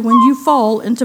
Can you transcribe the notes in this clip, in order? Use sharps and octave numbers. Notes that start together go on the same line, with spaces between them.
C#6
C6
C6